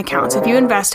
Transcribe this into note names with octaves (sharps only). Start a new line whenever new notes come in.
C#3
B2
C3
D#3
E3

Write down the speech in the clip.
accounts. If you invest